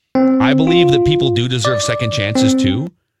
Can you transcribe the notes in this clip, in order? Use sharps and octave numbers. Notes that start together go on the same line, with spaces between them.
C4
F4
D5
C4